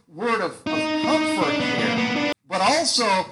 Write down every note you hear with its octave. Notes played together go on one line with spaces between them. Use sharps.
D#4
D#4
D4
B3
A#3
B3
D4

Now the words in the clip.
word of, of comfort here, but also